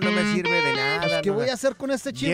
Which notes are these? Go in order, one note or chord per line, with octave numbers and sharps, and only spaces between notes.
G#3
A#4
G#4
D5